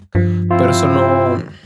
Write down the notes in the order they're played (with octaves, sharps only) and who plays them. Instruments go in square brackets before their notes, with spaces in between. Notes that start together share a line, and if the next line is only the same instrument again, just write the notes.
[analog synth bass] G2 [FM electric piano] F3
[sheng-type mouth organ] C4 E4 C5 [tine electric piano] F4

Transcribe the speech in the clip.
Pero eso no,